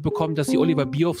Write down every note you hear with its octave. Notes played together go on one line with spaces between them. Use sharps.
G#4
C4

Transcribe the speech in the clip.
bekommen, dass sie Oliver Bierhoff